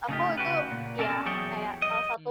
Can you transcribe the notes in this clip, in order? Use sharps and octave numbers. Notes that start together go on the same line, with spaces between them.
C#3 A3 D#4 F4 G4
C#3 F#4 G4 B4
A#2
B2 C#4 A4 A#4 D5 A5
E2 F#3 G3 G#4 C#5 G5
D#5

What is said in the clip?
aku itu ya kayak salah satu